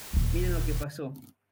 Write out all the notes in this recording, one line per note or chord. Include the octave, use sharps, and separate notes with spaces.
D#1 E2